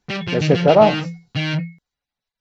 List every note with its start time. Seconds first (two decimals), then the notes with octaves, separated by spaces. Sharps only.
0.10 G3
0.28 F3
0.41 D#3
0.55 F3
0.68 D#3
0.82 D#3
1.35 D#3